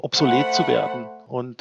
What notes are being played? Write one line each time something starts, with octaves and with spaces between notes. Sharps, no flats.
A3 C5 F#5 B5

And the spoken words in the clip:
obsolet zu werden und